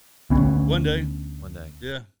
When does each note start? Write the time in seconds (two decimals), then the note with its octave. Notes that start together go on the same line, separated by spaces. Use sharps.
0.30 D2 B3 C#4